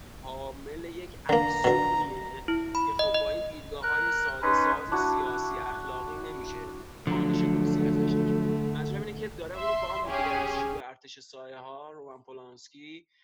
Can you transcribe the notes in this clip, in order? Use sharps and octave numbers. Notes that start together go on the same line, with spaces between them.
D3 A#3 A#5
B2 D3
E4
B5
D#5
D#5
A#4 F#6
C#4 D#4 B4 C6
D4 E4 F#4
D3 F3 F#3 A3
E5 C6
C#4 G4 G#4